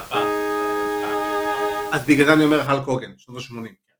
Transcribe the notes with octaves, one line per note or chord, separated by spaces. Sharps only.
D#4 G#4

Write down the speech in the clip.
פעם פעם בשלושה חודשים. אז בגלל זה אני אומר הלק הוגן, שנות ה-80.